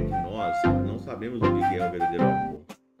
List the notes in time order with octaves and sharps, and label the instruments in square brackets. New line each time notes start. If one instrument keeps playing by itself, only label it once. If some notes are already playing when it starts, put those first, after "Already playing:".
Already playing: [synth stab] G1 G2 D3 F3 A3
[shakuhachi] G5
F5
[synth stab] G1 G2 F3 C4 F4
[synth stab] G1 G2 F3 C4 F4 [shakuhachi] C6
[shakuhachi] G5
F5
G5
[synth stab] C3 G3 C4 [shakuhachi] G5